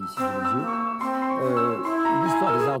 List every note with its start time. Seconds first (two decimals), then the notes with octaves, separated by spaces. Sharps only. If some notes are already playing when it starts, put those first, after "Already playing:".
Already playing: E6
0.17 C4 E6
0.45 E6
0.59 A#3
0.67 C#6
0.73 E6
1.01 C4 C6
1.22 C6
1.30 C#6
1.43 C#4
1.57 E6
1.84 E4 C6
2.05 A#5
2.26 G#5
2.47 A#4 E6
2.58 G#4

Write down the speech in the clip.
ici sous les yeux. Euh, une histoire des arts